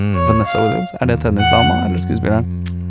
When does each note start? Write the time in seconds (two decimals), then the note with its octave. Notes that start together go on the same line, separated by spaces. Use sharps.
0.14 C#5
0.46 F5
1.40 F#5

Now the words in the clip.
Mm. Vanessa Williams, Er det tennisdama eller skuespilleren?